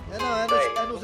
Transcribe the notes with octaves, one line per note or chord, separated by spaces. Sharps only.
G#4 C5 C6
D5 D6
G#4
D5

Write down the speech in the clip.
É, não, é nos, é nos.